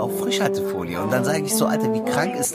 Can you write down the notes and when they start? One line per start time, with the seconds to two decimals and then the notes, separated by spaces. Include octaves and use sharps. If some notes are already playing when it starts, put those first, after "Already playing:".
Already playing: F2 D3 F3 G3
0.96 D#2 C#3 F3 G3
1.50 A3
2.04 A2 F3 B3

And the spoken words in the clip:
auf Frischhaltefolie. Und dann sage ich so, Alter, wie krank ist